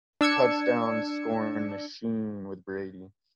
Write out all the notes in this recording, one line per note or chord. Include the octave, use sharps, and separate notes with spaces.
D4 E6 G#6 C#7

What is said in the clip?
touchdown scoring machine with Brady.